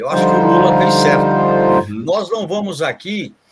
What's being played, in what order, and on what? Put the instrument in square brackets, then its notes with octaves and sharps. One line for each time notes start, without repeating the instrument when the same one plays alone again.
[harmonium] D3 F3 G3 D#4 F4 C5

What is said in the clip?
Eu acho que o Lula fez certo. Uhum. Nós não vamos aqui